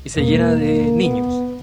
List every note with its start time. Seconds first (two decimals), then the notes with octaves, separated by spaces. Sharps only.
0.17 E2 B2 G#3 A#3
0.60 A#3
1.01 B3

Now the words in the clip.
Y se llena de niños